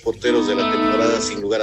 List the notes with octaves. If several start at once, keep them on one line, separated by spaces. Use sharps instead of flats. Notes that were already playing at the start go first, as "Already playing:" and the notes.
B3 D#4
A3 E5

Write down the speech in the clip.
porteros de la temporada sin lugar